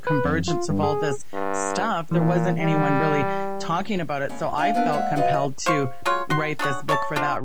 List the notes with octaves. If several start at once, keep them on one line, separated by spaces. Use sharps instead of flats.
B4
F2
F4
G2
G#4
G2
A#2 E3
G3
D#2 A2 C#4
C3 D4 F4 G#5
A#3 B3 D4 E4 A#4 B4
G#3 A#3 C#5 E5 F#5
D2 F#3 F4 B4 C#5 D#5
F3 D#5
C5 F5 C#6
F#3 G#3 F4 C#5
F#4 C6
D4 G#4 C#5 F#5
C#5 E5 G#5 A5
C4 D4 F4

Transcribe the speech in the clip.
convergence of all this stuff, there wasn't anyone really talking about it. So I felt compelled to write this book for that